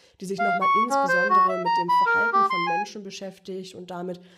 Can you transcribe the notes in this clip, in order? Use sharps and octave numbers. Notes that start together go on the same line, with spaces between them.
F5
C#6
C#4
C5
F#4
E5
A#5
B5
A#4
G4
C6
G#5